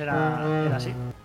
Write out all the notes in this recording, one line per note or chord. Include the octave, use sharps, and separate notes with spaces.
D#3
D#3
B2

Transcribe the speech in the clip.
Eh. Era, era así.